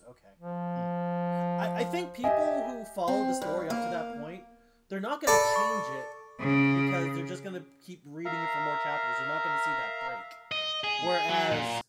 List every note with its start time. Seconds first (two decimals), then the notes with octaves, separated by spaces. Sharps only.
0.40 F3
2.24 G4 D#5 E5 G#5
3.08 C4
3.42 G2
3.70 A#3
5.27 A4 D5 A5 B5
5.56 C#6
6.40 C#3
8.25 A#4 E5 F5 A#5
10.52 D#5
10.84 G#4
11.29 F#3
11.51 A#2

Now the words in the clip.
Okay. Mm. I, I think people who follow the story up to that point, they're not going to change it because they're just going to keep reading it for more chapters. They're not going to see that break. Mm. Whereas